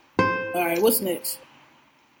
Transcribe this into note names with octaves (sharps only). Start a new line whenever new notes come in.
C5